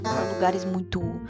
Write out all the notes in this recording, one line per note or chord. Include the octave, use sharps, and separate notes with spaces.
A3
C3
A2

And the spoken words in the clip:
lugares muito,